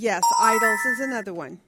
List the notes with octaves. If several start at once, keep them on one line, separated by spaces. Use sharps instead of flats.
A#5
B5
E6
B6
A6